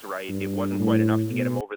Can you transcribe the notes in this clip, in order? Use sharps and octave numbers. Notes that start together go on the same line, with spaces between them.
G2
A2
B2